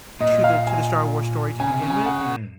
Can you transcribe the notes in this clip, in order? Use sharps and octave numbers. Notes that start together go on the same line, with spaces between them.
A#2 D#5
F5
G#5
C#3 G#5
C3
C#3
G#5
F#5